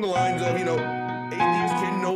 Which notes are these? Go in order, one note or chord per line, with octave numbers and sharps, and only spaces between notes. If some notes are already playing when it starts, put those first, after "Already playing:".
B2 F#5
B2
D#4
D#4
F3 G#5
F#5
B3